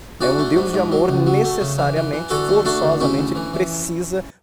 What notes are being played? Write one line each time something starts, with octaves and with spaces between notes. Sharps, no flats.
E3 D4 F#4
A3
G#2
G#2
F#3
C#2
F#3
A3
C#3
E3
E3
E3
D3 F#4 A4
A3
A3 D4 F#4
D2
C#3 C#4 E4
D2
E3
E3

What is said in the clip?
é um Deus de amor necessariamente, forçosamente, ele precisa